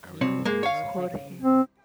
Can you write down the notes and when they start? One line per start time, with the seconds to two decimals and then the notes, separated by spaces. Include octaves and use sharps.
0.21 C2 C4 C#5
0.45 G#3 A#3
0.63 C#5 F5
1.42 C4